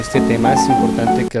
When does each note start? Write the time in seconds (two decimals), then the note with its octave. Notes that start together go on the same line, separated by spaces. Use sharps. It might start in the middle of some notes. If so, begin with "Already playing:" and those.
Already playing: D#5
0.14 F#2 F#3 A3
0.45 F#2 F#3 A3 G5
0.56 A5
0.70 G5
0.76 F#2 F#3 A3
1.07 F#3 A3 F#5